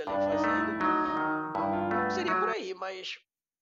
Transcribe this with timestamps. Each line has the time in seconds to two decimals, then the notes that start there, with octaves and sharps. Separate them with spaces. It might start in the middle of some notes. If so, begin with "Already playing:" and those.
0.07 G2 D4
0.26 D4
0.32 D#4
0.44 A3
0.57 E4
0.80 F#3 D#4
1.05 D#4
1.17 D#3
1.55 G2 E4
1.73 F4
1.91 A3 B3
2.28 F#3